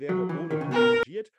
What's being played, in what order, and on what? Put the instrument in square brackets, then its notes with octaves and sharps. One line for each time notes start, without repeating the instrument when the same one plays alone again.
[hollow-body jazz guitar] F#3
E3
D#3
C#3
[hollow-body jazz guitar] B2 [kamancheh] A#4